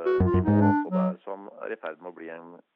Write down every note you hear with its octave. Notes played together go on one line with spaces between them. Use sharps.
F#4
F#2
F4
F#2
G#2 D#4
D4
F#3